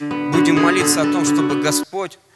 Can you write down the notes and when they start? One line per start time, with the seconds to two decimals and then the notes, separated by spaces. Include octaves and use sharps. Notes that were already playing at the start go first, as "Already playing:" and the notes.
Already playing: D3
0.11 B3
0.33 D3 F#4
0.56 D3 G#4
0.80 D3 A4
1.04 B3 A4
1.27 D3
1.38 F#4
1.50 B3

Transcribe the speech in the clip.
будем молиться о том, чтобы Господь,